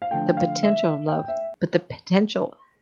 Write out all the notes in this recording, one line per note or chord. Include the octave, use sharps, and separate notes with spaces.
F5
D3 F3 A3 G5
F5
E5
G5
E5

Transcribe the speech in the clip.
the potential of love, but the potential